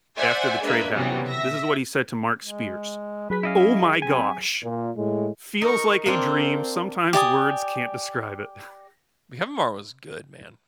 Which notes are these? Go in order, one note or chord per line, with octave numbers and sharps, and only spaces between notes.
C5 D5 E5 F#5 G#5
G#3 A#3 D4 B4 E5
C3 E3 F#3 G3 B3 C#4
E5 A#6
G#3
F#3 G#4 B4 B6
C#4 E4 D#5 F5
C4 G#5
A#2
A2 G#3
D#4 A#4 C#6
A#3 C4 D4 F4
G4 D5 G#5 D#6